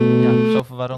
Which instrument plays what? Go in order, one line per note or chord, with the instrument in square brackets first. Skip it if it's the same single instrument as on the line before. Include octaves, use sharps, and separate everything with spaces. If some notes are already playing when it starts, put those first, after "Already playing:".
Already playing: [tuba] B2 [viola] A3